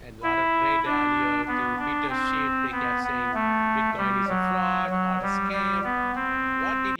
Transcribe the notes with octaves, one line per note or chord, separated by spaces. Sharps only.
E4
D4
B3
D4
C4
B3
B3
A3
G3
F#3
F#3
G3
G3
B3
C4